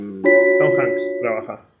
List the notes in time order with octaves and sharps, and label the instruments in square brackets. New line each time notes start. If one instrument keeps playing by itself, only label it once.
[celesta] D4 F4 F#4 C#5 B6